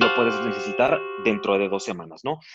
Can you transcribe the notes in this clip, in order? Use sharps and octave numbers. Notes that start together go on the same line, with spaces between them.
F#4 G4 C5 F5 A5